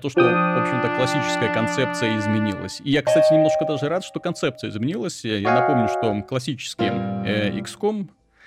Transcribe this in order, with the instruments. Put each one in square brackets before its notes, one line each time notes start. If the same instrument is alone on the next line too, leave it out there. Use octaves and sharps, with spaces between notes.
[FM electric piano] F3 G5 D#6 [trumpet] D4
[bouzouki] C#5 D#5 G5 A5
[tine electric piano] F#4 C#5 D#5 F5 F#5 G#5
[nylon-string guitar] G2 A#2 G3 A#3 C4 F4